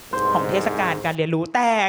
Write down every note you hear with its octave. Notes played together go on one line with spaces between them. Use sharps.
C2 G#2 C5